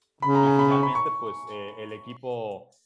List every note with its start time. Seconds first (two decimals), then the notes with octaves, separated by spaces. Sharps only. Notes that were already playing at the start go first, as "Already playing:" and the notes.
0.22 C#3 B5
0.35 A#5
0.47 G#5
0.59 B5
0.71 C#6
0.83 B5
0.95 C#6